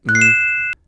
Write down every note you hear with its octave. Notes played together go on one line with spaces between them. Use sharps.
F#6
C7
E7